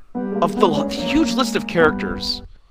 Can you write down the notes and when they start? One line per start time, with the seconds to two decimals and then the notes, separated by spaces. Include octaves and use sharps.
0.15 G3 B3
0.32 G#3
0.35 A#3
0.57 G#3 B3
0.77 C#4
0.97 A#3 C#4
1.38 G#3
1.79 G3 B3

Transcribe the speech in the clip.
of the huge list of characters,